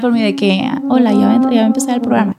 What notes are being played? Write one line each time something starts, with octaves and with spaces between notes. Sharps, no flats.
C#4
C4
C#4
C#4
A#3
C4
C#4
C#4
C#4
C4
A#3
G#3
G3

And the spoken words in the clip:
por mí de que, hola, ya va, ya va a empezar el programa.